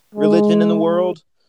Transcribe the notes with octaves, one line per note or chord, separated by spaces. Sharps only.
G#3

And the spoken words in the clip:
religion in the world,